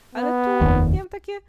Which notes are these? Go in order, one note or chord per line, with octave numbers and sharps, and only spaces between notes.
B3
F1 D#2